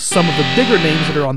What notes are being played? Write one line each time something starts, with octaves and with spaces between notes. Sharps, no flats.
F2 G4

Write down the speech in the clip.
some of the bigger names that are on